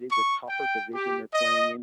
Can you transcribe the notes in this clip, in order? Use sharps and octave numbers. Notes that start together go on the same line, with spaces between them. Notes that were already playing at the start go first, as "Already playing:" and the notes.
C#6
G5
G4
D#5